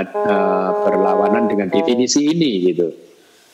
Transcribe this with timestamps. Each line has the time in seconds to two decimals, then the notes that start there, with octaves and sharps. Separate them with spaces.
0.15 G#3
0.67 G#3
1.72 E3
1.89 B2